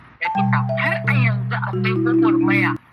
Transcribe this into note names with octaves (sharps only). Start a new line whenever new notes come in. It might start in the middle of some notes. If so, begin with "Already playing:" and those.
A5
B2 G3 G5
E5
B2 G3
B2 G3 F#4
E4
E4
D4
B2 G3 D4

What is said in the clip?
da ita har a yanzu akwai gwagwarmaya